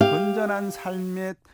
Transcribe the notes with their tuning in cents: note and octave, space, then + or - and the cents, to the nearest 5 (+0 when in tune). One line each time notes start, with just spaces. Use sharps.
G4 +10 F5 +0